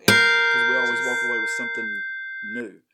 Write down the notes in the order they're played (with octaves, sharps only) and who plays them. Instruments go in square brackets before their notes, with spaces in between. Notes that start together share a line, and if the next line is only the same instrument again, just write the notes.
[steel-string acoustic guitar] A#4 [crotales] G6 C7